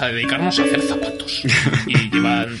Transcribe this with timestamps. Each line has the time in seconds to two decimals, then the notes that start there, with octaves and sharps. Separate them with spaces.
0.23 C#4 D5
0.57 C#4 D4 A4 B4 C#5 D5
1.02 E5
1.65 A3
2.12 F#3 D4 F6 G6 C#7 G7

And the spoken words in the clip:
a dedicarnos a hacer zapatos y llevan